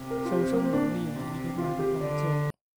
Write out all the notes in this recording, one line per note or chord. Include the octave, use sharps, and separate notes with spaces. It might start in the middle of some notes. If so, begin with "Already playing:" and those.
Already playing: C3
A#4
F4
G4
C4
A#3
C4
A#2 D4
C3
C3 F4
G4
D3 D5